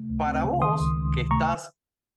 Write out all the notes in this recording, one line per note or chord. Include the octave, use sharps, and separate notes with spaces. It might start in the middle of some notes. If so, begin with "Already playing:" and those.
Already playing: C3 A3
C#2
C4
C#3
D#3 C6 D#6
C#2
C#2
C3
A3 A#5 C#6